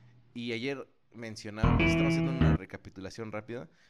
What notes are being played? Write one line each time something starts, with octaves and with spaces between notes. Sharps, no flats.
E1
E3
D#2